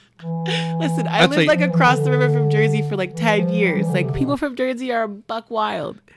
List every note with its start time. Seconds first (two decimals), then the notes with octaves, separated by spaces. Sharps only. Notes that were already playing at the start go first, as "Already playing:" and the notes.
0.19 E3
1.51 F3
1.69 E3
1.87 D3
3.10 E3
3.37 F3
3.63 G3
3.77 E3
3.89 D3
4.03 C3
4.16 B2